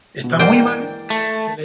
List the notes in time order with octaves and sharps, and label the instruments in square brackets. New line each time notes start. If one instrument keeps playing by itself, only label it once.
[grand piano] B2
[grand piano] E3 D5 G6 [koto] G#3 A#3 C5 [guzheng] G5
[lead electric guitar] A3